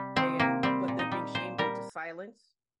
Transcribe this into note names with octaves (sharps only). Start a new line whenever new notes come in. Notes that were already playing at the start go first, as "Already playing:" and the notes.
Already playing: C3 G3
D#3 C4
C3 A#3
G3 C4
A#2
D#4
G3
A#2 C5
G3 A#4